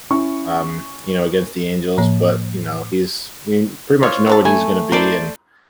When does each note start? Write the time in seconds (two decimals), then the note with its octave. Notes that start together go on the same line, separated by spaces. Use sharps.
0.10 C#4 E4 C#6
1.98 A2 F3 A#3 C#5
4.03 E3 F3 F4 C#5
4.27 E3 F#3 A4
4.45 A3 E4 G#5
4.92 E4 A#4 C5 D5 A5